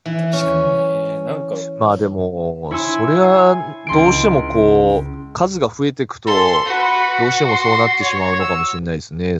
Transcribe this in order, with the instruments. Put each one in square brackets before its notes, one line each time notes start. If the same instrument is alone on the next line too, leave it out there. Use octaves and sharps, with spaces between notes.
[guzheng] E3
C#4
[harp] E4 C#5 G#5 C6 E6
G#5 G#6 C7
C#2 C6 D7
[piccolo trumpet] A4 [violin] C6
[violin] F#4 [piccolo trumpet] B4
[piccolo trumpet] C6
C#5
E6